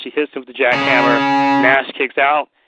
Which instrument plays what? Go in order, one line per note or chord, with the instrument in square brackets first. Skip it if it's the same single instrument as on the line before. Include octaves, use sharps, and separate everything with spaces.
[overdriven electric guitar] C#4 G#4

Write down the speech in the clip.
He hits him with the jackhammer. Nash kicks out,